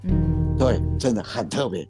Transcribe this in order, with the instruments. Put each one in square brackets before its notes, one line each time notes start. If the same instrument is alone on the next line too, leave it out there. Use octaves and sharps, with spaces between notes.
[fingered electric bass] E1 D#3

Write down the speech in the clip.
嗯，对，真的很特别。